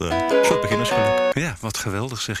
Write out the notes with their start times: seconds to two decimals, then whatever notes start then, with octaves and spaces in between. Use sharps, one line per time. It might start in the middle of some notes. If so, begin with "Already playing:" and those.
0.10 B3 E4
0.30 G#3 C#4 B4
0.43 F#3
0.51 G#3
0.71 G#3
0.90 F#3 B3 C#5